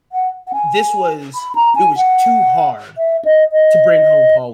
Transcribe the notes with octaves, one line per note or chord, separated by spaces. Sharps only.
F#5
F#5
G#5
B5
A#5
G#5
F#5
E5
D#5
D#5